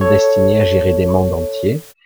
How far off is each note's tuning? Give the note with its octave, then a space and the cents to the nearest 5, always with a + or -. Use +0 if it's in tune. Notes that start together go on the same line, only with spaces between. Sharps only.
A4 +0 C#5 +0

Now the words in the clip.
destinés à gérer des mondes entiers,